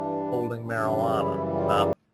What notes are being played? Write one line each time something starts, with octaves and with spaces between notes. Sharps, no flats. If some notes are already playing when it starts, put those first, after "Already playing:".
Already playing: G2 E3 G3 D4
C#4
F#2 C#3 E3 G3 D4
E4
F4
E4
D#4